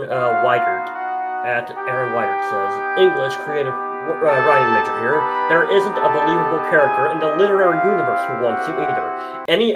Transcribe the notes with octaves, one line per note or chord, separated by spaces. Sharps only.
B3 D#4 F4 F#4 F5
F#4 F#5
G4 G5
B3 D#4 G4
A4 A5
B4 B5
A4 A5
C4 E4 G4 G#4 G#5
D#4 D#5
F4 F5
F#4 F#5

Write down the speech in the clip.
uh, Weigert at Aaron Weigert says English creative w- uh, writing major here. There isn't a believable character in the literary universe who wants you either. Any